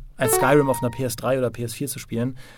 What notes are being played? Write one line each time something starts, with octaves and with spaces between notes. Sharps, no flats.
A4
F#4
A#5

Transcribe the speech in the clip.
ein Skyrim auf einer PS3 oder PS4 zu spielen,